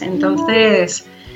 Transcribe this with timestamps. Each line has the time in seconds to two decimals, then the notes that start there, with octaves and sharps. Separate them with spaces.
0.14 D4
0.35 E4
0.52 A#4
0.57 A4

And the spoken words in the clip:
Entonces,